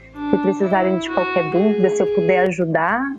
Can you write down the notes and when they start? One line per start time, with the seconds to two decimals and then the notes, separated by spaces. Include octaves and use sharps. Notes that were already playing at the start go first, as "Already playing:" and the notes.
0.15 D4
0.61 E4
1.07 F#4
1.54 G#4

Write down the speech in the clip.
Se precisarem de qualquer dúvida, se eu puder ajudar,